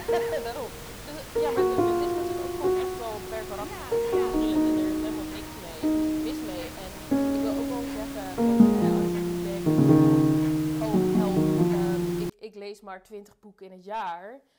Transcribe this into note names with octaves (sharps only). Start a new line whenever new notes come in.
A#4
A#4
F#4
F4
F#4
A#4
F#4
D#4
D#4
D#4
C#4
A#3
G#3
F3
D#3
C#3
D#3
F#3
F#3
D#3
F3